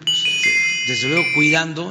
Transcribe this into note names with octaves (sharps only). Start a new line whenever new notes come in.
F#7
D#7
C7
D7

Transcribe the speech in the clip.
pues, este, desde luego cuidando,